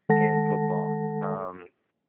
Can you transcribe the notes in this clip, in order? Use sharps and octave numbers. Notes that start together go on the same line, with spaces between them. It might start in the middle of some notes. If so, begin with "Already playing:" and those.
D#3 G#3 A4 F#5 A5 A#6